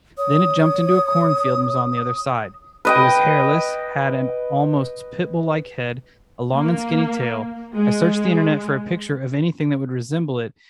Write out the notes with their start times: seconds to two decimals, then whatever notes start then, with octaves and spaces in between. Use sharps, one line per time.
0.18 C#5 D#6
2.85 B4 D#5 G5
6.55 A#3
7.76 G#3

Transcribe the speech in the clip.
Then it jumped into a cornfield and was on the other side. It was hairless, had an almost pit bull like head, a long and skinny tail. I searched the internet for a picture of anything that would resemble it.